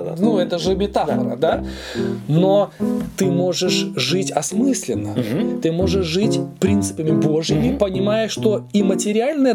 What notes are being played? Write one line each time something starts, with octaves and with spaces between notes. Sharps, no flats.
D#3 G#3 B3 D#4
C2
B2 G#3 B3
C2
A#2 G3
D#3
G#3 B3
C#3
E3 G3
C#3
F#3 A3
G#2
F3 G#3 B3
E2
C#3 F3
G2
E3 G#3
C#2
C3 F3
B2
F#3 A#3 D4 F4